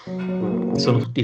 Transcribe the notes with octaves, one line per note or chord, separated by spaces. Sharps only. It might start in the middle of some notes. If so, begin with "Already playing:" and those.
F#3
F#3
A#3
C#3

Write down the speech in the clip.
mm, sono tutti